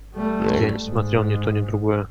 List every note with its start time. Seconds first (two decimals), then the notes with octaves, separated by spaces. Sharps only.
0.14 G3 A3
0.86 G#2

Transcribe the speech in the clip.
На, Я игре- не смотрел ни то, ни другое.